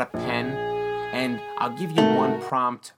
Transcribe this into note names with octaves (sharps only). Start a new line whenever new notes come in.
A#1 G#4
G#2 C3 D#3 A3 F#4 A#4